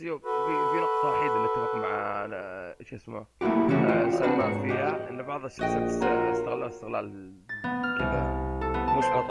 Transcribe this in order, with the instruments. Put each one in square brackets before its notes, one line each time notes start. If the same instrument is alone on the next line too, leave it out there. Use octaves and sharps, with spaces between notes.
[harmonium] F#4 A4 B4 [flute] B5
[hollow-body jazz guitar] A3 A#3 E4 F#4 G4
C#3 E3 C#4 F#4 G4 C#5
F4 F#4 G5
C4 D4 F#4 B4
G#2 C#5
F#4 G4 D#5
[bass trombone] A#1 [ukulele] F#4 D#5 G5
[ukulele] F4 F#4 C#5 [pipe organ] A#4
[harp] A6
B3
F6
C2
A4
B3
A5
C5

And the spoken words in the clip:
يوف في في نقطة وحيدة اللي أتفق مع شو اسمه آه سلمان فيها إن بعض الشخصيات استغلوا استغلال كذا مش بط...